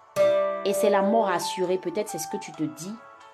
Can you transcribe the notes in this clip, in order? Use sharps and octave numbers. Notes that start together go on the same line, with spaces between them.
G3 E4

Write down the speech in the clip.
Et c'est la mort assurée, peut-être c'est ce que tu te dis.